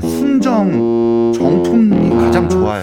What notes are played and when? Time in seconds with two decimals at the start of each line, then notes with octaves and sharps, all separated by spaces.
0.02 E2
0.40 G2
0.72 A#2
1.39 F2
1.90 E1
2.10 A#2
2.49 F#3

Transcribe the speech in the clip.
순정 정품이 가장 아, 좋아요.